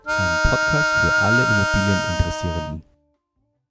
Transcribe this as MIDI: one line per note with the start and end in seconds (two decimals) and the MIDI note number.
0.07 2.70 63
0.07 2.09 89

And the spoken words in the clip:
ein Podcast für alle Immobilieninteressierenden.